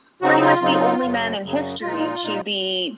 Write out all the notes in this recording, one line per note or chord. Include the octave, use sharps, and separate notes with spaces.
C#3 F#3 C4 D#4 F#4
F4
C#3 F#3 C4 D#4
F#2 C#3 F#3
F#2 C#3 F#3
A#2 G#3 D#4 F4
A#2 G#3 D#4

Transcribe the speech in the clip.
pretty much the only man in history to be